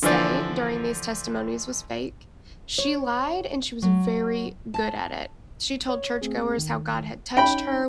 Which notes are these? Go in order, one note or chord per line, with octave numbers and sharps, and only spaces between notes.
D3 E3 F3 D5
C#5
F#3
A5
C#5
A3 C4 G#4
D#2 D#3
C#4 D#4 C#5 G5 B5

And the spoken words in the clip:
say during these testimonies was fake. She lied and she was very good at it. She told churchgoers how God had touched her